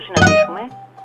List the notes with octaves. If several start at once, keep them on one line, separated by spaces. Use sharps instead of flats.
D#5
F#5
D#5